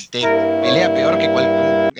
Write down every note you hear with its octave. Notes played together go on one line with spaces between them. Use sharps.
G2 G3 A#3 E4 A#4
C#5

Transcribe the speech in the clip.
te pelea peor que, un